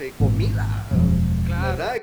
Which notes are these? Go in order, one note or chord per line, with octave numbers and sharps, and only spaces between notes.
G#1 A#2 E3
E1 F#2 F3